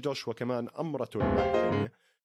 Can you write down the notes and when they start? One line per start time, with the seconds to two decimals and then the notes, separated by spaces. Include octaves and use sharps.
1.20 D1 F2 C3 B3 C4
1.37 G4 C5 F5
1.53 A#3 F4 G#4 C5 D#5
1.68 G#2 C#3 G#3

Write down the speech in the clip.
جوشوا كمان أمرته المحكمة